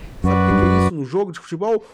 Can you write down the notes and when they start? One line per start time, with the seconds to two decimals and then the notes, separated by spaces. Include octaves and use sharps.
0.24 F#2 F#4 B4 D5
0.51 G2
0.63 F#2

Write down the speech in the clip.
Sabe o que, que é isso no jogo de futebol?